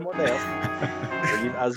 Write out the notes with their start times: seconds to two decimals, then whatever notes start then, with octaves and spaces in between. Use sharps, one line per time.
0.12 F#2 D#3 F#3 C#4 G#4
0.45 F#2 D#3 F#3 C#4
0.78 F#2 D#3 F#3 C#4
1.10 F#2 D#3 F#3 C#4 C5
1.42 C#3 G#3 C#4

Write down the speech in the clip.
modesto. Ele- as